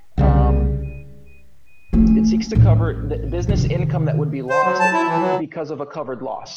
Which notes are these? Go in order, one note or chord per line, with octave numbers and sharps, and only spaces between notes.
C2 C#3 G3
A3 C#4
A1 A2
C3 D#3
C5
F#3
A5
E4
E3
F#3